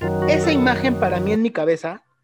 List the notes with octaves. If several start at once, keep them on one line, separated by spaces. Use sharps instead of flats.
F#2 D#3 F#3 F4
F#4
F#4
A4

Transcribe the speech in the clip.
Esa imagen para mí en mi cabeza,